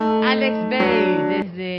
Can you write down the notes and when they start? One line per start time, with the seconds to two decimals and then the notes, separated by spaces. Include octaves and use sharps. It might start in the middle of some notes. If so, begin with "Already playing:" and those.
Already playing: A3 D#4
0.79 F#3 D4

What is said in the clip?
Alex Bay desde